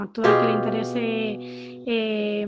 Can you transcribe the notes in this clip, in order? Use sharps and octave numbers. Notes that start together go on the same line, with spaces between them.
B2 F4 G4 G#4